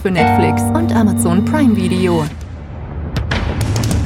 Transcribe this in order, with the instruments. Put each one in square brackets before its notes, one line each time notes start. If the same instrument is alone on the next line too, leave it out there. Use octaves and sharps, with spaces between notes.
[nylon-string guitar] G2 F3 A#3 A#4 F#5 A5